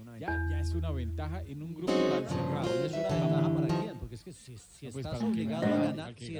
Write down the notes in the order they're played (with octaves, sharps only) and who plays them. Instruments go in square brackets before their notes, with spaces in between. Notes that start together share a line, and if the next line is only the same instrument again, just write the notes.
[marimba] E2
[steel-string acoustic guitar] F#3 G#3 C4 C#4 D#4 F#4
G2 C#3 F3 A3 A#3
C#4 F4 F#4 C5
B4 E5
D3 E3 G4
B2 D#3 F3
[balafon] A3
[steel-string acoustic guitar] G#2 [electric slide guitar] D4 D#5